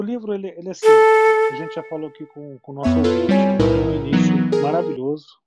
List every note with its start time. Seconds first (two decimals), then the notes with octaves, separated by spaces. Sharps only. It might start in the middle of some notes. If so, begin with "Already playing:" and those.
0.84 A4
2.83 F2 B3 C#5 E5
3.04 E4 F4 A4 B4
3.29 G3 C4 C#5 G#5
3.59 B1 A2 D#4 E4 A#4 B4
4.12 E3 F#3 B3 D#4
4.52 G#4 A#4